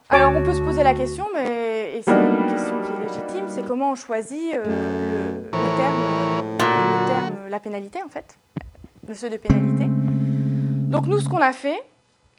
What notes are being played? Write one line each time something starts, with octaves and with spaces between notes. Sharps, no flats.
D2 A3 F#4 C#5 A5 D6
F#3 G3 A#3 B3 D4 D#4
F#2 A3
A2 E3 F3 A#4 C#5
A#2 F#4
D3 F#3
C#3 G#3 A3 C4